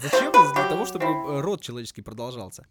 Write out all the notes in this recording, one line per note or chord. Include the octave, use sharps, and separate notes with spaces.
C4 C5
G3
B4
F#3 G4
C4 E4